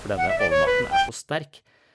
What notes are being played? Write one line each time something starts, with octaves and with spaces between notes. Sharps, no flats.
F#5
E5
D5
C#5
B4
G5